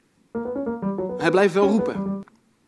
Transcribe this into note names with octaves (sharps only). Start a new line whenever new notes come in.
A#3
B3
C#4
A#3
G3
F#3
B3
B3
C#4
B3
G3
G3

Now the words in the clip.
Hij blijft wel roepen.